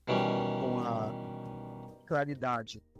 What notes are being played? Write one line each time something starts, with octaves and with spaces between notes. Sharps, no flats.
B2 D#3 E3 G3 C#4 G4